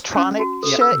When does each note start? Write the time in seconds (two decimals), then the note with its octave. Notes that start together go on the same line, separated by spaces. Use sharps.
0.16 C#4
0.39 F#4
0.63 A4
0.81 E6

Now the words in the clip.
electronic Yeah, shit?